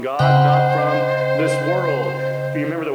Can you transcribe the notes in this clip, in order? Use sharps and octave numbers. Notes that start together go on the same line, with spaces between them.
C#3 C5 D#5 F#5 G5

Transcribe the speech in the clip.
God, not from this world. If you remember the